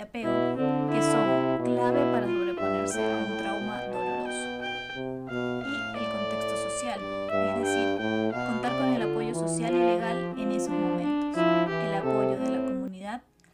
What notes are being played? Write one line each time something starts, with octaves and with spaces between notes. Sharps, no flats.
B2 E4
D3 C4
E4
C3
B2
E4
F4
G2 E5
A2 G5
A2
B2
A5
G5
G5
C3
B2 F5
A2 F5
D5
G2 D5
G2 E5
G5
A2 G5
B2 F5
C3 D5
D3 F4
E3
F3 F4
F3 G4
F3 C4
F3 D4
D4
F3 E4
E3 G4
C3 A4
A2 C4